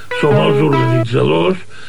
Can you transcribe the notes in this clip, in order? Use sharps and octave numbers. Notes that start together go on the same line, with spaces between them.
B4
G#3
E4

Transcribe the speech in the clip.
Som els organitzadors